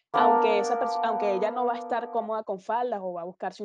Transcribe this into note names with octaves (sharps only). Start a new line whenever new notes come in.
A#3 B3 D4 A#4